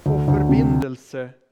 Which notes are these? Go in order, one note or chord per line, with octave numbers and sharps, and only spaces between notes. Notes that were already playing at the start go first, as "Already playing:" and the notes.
D2
D2
C3